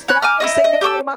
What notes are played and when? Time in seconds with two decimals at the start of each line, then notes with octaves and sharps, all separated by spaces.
0.08 C#5 B5 F#6
0.22 G#5 D6 F6
0.40 E4 F#4 D#5
0.64 D#5
0.81 G4 A4 D6 E6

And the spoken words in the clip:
traz, Senhor, uma